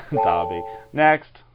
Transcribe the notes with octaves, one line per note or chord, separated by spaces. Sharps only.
A4 C#5 G5 A5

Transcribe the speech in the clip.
Dobby. Next.